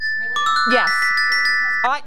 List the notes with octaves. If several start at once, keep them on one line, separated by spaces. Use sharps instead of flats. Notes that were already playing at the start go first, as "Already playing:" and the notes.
Already playing: A6
D6
E6
F#6
A6
B6
B6
A6
B6
A6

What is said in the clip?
Really? Yes. I